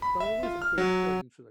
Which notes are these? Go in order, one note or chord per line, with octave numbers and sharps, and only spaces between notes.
B5
E5
F4
F6
F#3